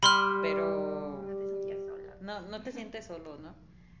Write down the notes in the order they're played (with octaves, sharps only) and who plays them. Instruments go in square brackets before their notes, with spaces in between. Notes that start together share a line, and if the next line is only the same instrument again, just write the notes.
[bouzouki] G3 [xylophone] B5 C6 F6